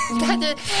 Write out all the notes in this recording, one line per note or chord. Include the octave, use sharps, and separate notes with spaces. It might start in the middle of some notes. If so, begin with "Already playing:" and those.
Already playing: C#6
A#3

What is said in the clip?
他就